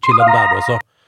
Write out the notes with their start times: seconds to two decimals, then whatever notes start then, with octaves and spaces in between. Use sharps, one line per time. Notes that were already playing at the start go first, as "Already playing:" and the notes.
0.03 C6
0.11 D#6
0.20 F5
0.28 A#5